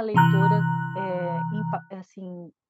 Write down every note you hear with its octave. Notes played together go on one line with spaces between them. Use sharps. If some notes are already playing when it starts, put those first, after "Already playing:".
C3 E3 A#5 F#6